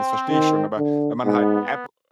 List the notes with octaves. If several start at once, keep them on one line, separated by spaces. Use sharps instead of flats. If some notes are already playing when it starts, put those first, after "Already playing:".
Already playing: C4
D#3
D3
G#2 B3